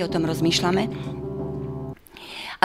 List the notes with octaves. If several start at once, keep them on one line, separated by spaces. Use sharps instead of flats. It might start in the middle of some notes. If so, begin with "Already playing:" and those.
Already playing: G3
D2
C3
D2
G3
D2
C3
D2
G3
D2
C3